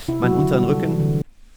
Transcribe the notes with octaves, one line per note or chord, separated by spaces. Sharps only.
C3 E4
F#3 F#4
D3 E4
G3 F#4
C3 A4
E3
D3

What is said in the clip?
meinen unteren Rücken